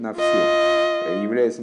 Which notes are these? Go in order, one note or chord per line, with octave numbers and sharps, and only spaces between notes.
F4 D#5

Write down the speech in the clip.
на все, является